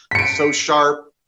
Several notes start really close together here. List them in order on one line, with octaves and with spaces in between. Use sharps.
B6 C#7 D7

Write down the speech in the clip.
so sharp.